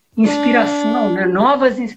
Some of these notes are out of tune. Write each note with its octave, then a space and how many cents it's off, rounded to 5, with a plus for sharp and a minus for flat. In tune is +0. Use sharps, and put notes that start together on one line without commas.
D4 -20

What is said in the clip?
inspiração, né? novas